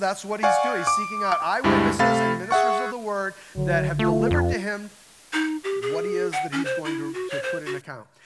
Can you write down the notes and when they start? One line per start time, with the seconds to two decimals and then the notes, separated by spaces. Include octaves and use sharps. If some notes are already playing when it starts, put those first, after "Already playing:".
0.43 D5 F5 F#5 G#5 C#6
0.87 D6
1.64 D2 G2 G#3 E4 G4
1.99 C3 A3 A4 F5 B5 A6
2.51 G#4 E5 F#5 C#6
3.55 A1 D3 F#3
3.99 A3 F4
4.31 F2
5.33 D#4
5.64 G4
5.82 G#4
6.32 F#5
6.52 C#4
6.65 C5
6.85 E4
7.14 F#4
7.30 C#5
7.43 C5
7.66 F#4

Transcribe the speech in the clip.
that's what he's doing. He's seeking out eyewitnesses and ministers of the word that have delivered to him what he is that he's going to, to put in account.